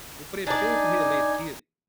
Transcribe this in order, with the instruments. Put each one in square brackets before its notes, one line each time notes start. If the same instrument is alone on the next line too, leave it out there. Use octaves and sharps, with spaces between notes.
[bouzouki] D4 D5 [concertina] D#4 G#5